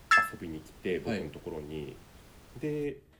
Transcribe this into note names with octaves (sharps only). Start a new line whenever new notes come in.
E6 G#6 A6 C7 E7